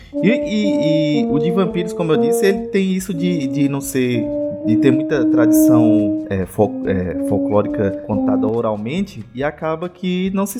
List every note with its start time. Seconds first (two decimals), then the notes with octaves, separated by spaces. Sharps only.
0.14 D4
0.64 D4
1.14 A#3
1.64 A3
2.15 A#3
3.14 C#4
4.14 D4
4.63 D#4
5.14 D#4
6.63 C4
7.13 C#4
7.63 D4
8.13 C4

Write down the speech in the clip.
E, e- e o de vampiros, como eu disse, ele tem isso de, de não ser. de ter muita tradição é, fol- é, folclórica contada oralmente e acaba que não se